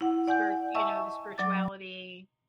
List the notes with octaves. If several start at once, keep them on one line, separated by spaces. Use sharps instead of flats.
E4 F#5
D5 F#5 G#5 G6
D#5 E5 G#5 A5 C#6 E6
F#3 D5 D6 A6